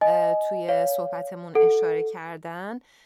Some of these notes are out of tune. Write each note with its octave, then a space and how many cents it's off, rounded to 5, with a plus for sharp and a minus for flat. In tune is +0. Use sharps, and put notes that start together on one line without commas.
D#5 +0 G#5 +20
C#5 +25 F5 +0
A4 +0 F#5 +0